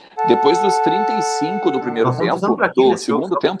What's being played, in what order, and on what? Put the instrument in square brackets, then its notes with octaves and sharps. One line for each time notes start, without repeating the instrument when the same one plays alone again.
[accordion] A4 F#5 A5